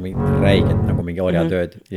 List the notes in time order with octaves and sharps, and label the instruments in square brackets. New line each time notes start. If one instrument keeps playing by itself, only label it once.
[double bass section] F#1 D2 A2 C#3